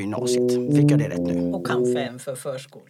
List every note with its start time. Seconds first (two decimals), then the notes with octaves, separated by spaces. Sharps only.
0.17 B2
0.67 D3
1.11 F2
1.65 B2